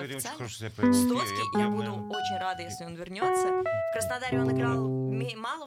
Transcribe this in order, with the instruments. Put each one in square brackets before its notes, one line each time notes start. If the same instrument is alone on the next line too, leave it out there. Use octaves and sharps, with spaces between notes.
[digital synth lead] B3
C#6
G#3
F#5
[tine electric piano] F#4
E5
C3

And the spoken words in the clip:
официального. Стоцкий, я, я, я буду наверное... очень рада, если он вернется. В Краснодаре он играл мало